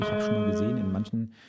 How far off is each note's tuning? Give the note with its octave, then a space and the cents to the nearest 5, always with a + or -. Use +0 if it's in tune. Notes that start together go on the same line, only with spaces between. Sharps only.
G#3 +25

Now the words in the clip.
Ich habe schon mal gesehen in manchen